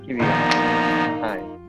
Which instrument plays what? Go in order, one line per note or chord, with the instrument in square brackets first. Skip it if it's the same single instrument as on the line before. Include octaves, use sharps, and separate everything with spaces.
[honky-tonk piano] A#1 A#2 D#3 [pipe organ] F3 B3 [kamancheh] A#3 D#4 [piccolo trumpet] A#5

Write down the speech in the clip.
日々がと思います。はい。